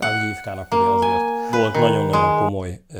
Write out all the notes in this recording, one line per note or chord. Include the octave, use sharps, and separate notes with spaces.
F#5
A#3
G#5
B4
D#3
G#3